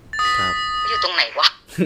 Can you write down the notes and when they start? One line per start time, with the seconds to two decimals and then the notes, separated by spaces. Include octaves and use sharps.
0.13 A6
0.19 D#6
0.25 B6